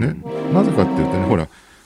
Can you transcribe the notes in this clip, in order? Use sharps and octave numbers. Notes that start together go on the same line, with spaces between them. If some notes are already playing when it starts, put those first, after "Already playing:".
D#3 G3 A#3 C4 E4
F#3